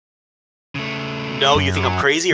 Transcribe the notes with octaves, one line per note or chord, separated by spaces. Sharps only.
C#3 A3
F#2
F#3